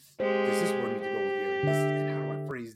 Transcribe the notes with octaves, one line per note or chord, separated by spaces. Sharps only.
G#3 G4 C5
G4
D3 E5